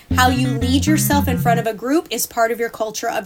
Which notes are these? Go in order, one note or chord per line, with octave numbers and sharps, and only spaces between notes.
F2 C4
C#4
C3
C#4
F2 C4
C3 G3
G#3
F2 G3
F3
C#3
F3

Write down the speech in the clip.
How you lead yourself in front of a group is part of your culture of